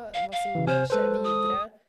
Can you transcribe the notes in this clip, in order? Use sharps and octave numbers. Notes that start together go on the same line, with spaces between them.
F5
F5
C#3 E3
C3 C5 G#5 F6
G#3 A4 B4 C5
D#6